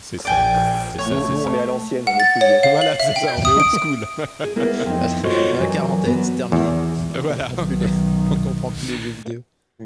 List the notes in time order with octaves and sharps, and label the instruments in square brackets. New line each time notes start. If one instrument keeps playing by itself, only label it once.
[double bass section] A#1 [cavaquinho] D5 G5 G#5
[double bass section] A3 [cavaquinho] C#5 C#6
[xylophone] F#5
A6
C#5
F5
F#7
E5
G5
D#6
D7
[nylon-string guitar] G#4
A#3 B3 E4 A#4
F2 C4 D#4
F4 F#4 A4 C5 C#5 D#5
F#2 E3 F#3 D5
F#3 B3 F#4 D5
[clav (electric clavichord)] E2
[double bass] B1 D#3